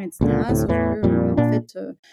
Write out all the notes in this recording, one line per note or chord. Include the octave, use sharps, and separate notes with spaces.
C#2 A#2 D3
D2 A2 C3
E2 A2 E3
F2 A#2 G3
A#2 D4